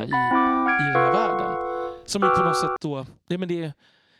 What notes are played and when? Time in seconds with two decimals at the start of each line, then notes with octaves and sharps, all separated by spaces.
0.11 F#5 B5 A6
0.31 C4 E4 G5 D6
0.66 F#5 F6 G#6 D7
0.95 F4 A4 B4 F5 F#5 C#6
2.22 F#4 B4 G5 D6 E6 F6